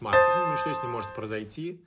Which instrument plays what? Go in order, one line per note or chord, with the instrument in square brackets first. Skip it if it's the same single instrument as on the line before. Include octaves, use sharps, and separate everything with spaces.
[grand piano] C5 A6 [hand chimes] A5 D#6